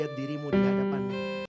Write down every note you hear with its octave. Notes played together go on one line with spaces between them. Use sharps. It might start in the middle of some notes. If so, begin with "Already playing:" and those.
Already playing: D5
G3
C5